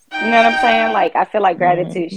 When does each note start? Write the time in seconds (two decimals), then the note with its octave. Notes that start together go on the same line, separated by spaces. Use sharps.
0.12 D#4 G5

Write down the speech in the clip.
You know what I'm saying? Like I feel like gratitude mm-hmm.